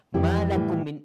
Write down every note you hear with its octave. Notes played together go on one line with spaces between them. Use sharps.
F2 E3 G3 E4 G4
A2 E3 G3